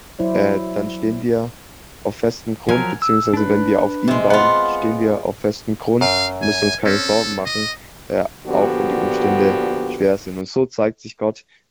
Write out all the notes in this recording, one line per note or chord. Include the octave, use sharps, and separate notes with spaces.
F#3 E4 C5 D5
F3 F#3 A#4 G#5
E6
D4 B4
C3 G#3
B3 F4 F#5
F#2 F5
G#5
C4 C#4 A4
D#5
A#2 D3 F3 B3 F#4 G4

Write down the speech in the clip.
äh, dann stehen wir auf festem Grund, beziehungsweise wenn wir auf ihn bauen, stehen wir auf festem Grund und müssen uns keine Sorgen machen, äh, auch wenn die Umstände schwer sind. Und so zeigt sich Gott